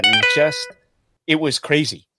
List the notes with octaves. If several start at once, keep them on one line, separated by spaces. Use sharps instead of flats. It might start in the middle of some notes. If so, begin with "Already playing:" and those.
F#5
G5
B4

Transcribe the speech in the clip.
And it was just it was crazy.